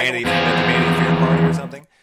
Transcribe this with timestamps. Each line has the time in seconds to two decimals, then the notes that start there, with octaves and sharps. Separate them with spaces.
0.25 E2 F3